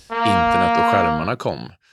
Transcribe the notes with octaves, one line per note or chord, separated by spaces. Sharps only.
A#3